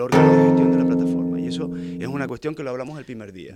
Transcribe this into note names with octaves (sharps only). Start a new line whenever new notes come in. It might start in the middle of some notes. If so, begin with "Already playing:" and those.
F2 D#3 A4